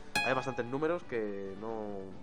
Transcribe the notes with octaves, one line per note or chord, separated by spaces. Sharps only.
G#5